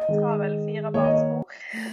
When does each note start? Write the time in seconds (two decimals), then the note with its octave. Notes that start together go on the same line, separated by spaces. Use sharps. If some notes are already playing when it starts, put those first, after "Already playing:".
Already playing: D#5
0.08 D#3 G#3
0.94 D#3 A#3 C#5
1.04 D#5
1.13 C#5